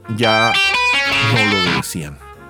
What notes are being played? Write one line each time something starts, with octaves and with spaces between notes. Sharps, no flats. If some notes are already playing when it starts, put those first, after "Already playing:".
G5
G4
B4
C#4
C#3
C4
A4
C2